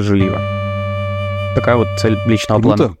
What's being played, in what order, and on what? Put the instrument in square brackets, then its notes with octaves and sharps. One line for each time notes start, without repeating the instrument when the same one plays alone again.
[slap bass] G2 G#3 [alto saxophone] D5